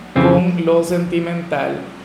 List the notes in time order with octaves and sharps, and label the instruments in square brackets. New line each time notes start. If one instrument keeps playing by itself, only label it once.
[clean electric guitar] F2 C#3 E3 C4